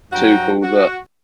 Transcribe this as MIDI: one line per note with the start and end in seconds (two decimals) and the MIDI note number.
0.12 0.51 43
0.12 0.51 54
0.12 0.51 66
0.12 0.51 79
0.12 0.51 82
0.62 0.97 66